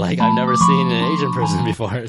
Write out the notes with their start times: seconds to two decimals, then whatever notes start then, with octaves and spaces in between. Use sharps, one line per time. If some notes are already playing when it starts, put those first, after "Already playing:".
Already playing: F3
0.20 A3 A5 B5
0.48 D6
0.61 F3 B5 C#6
1.01 D4 A#5 C6
1.42 E3 G#5 A#5